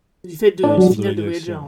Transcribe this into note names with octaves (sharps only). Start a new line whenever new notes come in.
D4
F#3